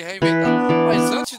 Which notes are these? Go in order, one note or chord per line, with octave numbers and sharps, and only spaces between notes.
E3 B4
B3 D4
E3 D5
B3 D4